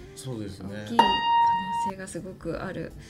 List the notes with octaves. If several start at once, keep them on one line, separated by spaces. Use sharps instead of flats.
A#5